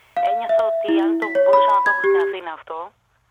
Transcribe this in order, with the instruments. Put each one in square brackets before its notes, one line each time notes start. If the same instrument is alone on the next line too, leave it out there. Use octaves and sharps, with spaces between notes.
[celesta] F5
E5
E4
B6
C#5
B5
G#6
G4